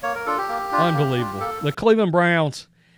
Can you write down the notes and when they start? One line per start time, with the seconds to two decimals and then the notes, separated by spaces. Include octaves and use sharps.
0.03 A#3 C#5
0.15 A#4
0.26 D4 F4 A4
0.38 G4
0.48 A#3
0.72 D4 F4
0.94 A#3
1.17 D4 F4
1.40 A#3 A4